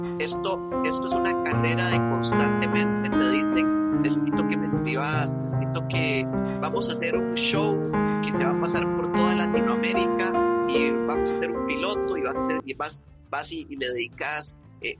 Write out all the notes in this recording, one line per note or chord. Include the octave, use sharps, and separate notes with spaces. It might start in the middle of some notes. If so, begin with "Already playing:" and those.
Already playing: F3
F4
C4
F4
A#2
A#2
G#3
G#3
D#4
D#4
D3
G#3
D#3
C3
C3
C3
G3
A#3
A#3
D#3
G#3
F3
F3
G#3
A#3
F4
F4
A#3
G4
C4
G4
C4